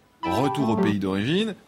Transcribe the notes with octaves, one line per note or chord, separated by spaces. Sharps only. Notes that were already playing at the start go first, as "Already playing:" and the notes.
E4 G5 A5 B5
G4
A3
F#3 G3 G4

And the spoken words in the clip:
retour au pays d'origine.